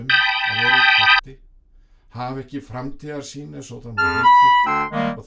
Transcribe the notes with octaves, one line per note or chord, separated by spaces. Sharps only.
G5 A5 B5 D#6 G6
F2 G#4 A5 F6
B5
D2 D3 D4 G5 C6 E6
D#3 G3 G#3 A#3